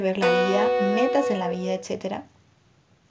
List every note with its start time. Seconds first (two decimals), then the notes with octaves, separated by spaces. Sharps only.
0.22 B3 F#4 B4